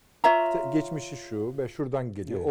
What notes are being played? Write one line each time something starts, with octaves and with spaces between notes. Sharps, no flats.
F4 C#5 E5 A#5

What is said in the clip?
işte geçmişi şu ve şuradan geliyor, evet.